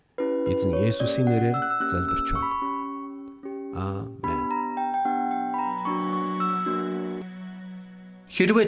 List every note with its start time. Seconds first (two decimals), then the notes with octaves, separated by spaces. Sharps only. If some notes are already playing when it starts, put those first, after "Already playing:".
0.18 C#4 E4 G4 B4
0.46 B4
0.73 C#5
1.00 A#3 C#4 G4 D5
1.27 F#5
1.54 E6
1.62 F#6
1.70 E6
1.80 A#3 C#4 G4 F#6
2.08 E6
2.35 C#6
2.43 B5
2.51 C#6
2.62 C#4 G4
3.43 C#4 G4
4.23 B3 D4 G4 B5
4.51 A#5
4.77 G5
4.94 G5
5.05 B3 D4 G4 F#5
5.31 G5
5.54 B5
5.59 A#5
5.85 A#3 D4 F#4 C#6
6.13 C#6
6.40 E6
6.66 A#3 D4 F#4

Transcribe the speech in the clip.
Эзэн Есүсийн нэрээр залбирч байна. Аамен. Хэрвээ